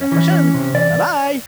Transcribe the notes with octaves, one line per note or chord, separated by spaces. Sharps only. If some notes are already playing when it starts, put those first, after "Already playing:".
Already playing: C#4
E3
C#4
C3
E3 D5